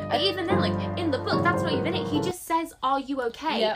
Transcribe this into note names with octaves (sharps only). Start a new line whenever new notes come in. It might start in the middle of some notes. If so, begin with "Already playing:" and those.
Already playing: G1 G2 D3 F3 D#5
D5
G1 G2 D3 F3 C5
G#1 F#2 C#3 E3 C#5
C5
A#4
B4
A#4
C#3 E3 A4